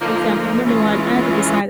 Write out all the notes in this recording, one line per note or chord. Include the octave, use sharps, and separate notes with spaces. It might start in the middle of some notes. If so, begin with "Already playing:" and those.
Already playing: D3 F3 A#3 D#4
E3 G#3 C#4 F4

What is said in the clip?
For example, number one, I had to decide